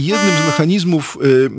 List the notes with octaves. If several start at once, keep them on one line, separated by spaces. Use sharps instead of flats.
D4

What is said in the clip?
i jednym z mechanizmów